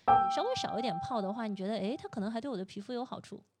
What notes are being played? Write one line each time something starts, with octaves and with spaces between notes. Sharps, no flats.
G5 D6 E6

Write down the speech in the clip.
你稍微少一点泡的话，你觉得诶，它可能还对我的皮肤有好处。